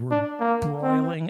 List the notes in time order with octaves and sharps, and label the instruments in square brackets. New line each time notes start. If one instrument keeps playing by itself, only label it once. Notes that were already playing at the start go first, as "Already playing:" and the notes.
[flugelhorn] D4
A#3
C4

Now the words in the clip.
were broiling